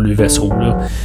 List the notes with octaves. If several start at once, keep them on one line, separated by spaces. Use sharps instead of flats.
D3
D1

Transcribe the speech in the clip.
le vaisseau.